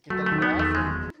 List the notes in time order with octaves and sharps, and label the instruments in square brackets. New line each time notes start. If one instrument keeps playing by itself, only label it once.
[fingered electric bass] F#3 [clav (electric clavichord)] A3
[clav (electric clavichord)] A3
[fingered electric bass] D#3
[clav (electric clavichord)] B3
[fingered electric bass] E2
[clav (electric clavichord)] A3
[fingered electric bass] F#1 [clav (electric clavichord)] G#3